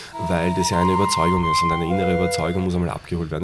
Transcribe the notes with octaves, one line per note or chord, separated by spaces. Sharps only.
E4 A#5
C6
C6
G5
B4 F5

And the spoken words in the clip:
weil das ja eine Überzeugung ist und eine innere Überzeugung muss einmal abgeholt werden.